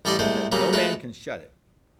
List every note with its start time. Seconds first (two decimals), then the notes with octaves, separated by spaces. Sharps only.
0.05 A1 G3 A4 D5 D#5 C6
0.19 C2 G#3 A3 C5
0.52 C#3 F#3 G3 A#3 G#4
0.73 G#3 A3 F4 F#4 B4